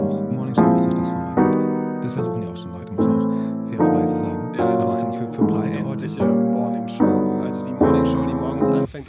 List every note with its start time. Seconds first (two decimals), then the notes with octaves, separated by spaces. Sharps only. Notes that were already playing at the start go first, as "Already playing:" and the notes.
Already playing: G#2 D#3 G3 A#3 C#4
0.57 A#2 F3 G#3 C4 E4
1.37 D#3 G3 B3 D#4 F#4
2.18 A2 F3 A3
2.98 A2 E3 A3 C4 E4
3.78 D3 F3 A#3 D#4
4.59 A#2 F#3 A#3 C#4 F4
5.39 G#2 E3 A3
6.20 A#2 G3 A#3 C#4
7.00 G2 D3 F#3 B3 D#4
7.81 E2 C#3 E3 A3 C4
8.60 C#3 E3 G#3 C4